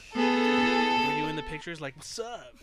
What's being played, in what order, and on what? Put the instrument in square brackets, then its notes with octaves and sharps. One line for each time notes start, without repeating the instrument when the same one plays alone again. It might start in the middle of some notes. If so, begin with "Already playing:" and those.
[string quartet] B3 G#4 [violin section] A4